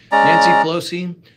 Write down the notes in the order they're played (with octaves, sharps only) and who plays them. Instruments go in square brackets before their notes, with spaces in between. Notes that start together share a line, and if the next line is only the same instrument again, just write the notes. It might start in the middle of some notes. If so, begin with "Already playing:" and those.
[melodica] G#3 C#4 D5 A#5